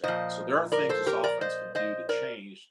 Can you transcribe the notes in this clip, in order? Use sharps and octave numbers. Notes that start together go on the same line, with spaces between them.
A#2 F3 C5 D#5
A#4 D5
A4 C5
G4 A#4
A#4 D5
C5 D#5
C5 D#5
A#4 D5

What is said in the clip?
down. So there are things this offense can do to change